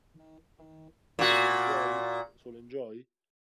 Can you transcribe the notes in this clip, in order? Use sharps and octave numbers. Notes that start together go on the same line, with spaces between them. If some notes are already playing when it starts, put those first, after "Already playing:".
A#2 F#4